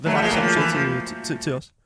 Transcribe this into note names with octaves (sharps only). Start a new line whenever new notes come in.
F#3 A3
G3
G#3 A#3
F#3 A3
F3 A#3
E3
F3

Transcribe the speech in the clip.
Hvad var det så, du sagde til, til, til os?